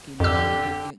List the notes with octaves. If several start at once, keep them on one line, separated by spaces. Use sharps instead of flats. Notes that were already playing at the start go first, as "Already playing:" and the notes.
F2 D3 G4 E6